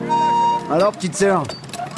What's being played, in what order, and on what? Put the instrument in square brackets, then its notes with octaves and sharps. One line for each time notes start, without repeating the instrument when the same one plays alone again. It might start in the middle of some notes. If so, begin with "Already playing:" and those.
Already playing: [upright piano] C#3 F3 G#3 A#3
[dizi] A#5